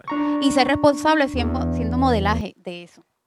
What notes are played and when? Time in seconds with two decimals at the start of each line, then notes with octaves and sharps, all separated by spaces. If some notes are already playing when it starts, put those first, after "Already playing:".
0.08 D4 A#5 C#6
1.34 E2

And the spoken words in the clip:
cual. Y ser responsable siendo, siendo modelaje de eso.